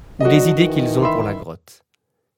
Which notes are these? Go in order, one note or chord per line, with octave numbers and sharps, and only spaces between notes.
D3 F#3 F#4 D#5
D#3 E3 D#4
E5 B5 C6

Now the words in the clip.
ou les idées qu'ils ont pour la grotte.